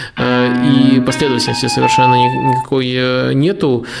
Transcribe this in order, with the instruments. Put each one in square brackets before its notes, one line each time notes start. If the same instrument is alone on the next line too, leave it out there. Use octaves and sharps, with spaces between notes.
[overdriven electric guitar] B2
D#4
G#5
A5